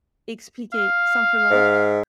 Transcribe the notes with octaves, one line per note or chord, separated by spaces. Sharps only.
F5
G#2